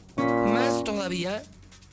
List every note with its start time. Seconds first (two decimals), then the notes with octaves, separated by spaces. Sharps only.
0.18 A#2 C#4 B6